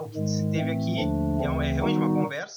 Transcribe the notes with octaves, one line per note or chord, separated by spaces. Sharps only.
G#2 D#3 G#3
A2 E3 A3 C4
D#2 D3 F3 A3 D4
D2 C#3 E3 A3 C4
D#3 G3 B3 D#4 F#4